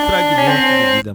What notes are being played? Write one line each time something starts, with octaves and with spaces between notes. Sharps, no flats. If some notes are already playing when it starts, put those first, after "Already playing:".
Already playing: D4
C#4
C4